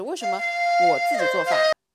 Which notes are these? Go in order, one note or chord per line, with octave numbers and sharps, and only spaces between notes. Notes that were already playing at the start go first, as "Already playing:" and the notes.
F5
F5
D#5
C5
F5
D#5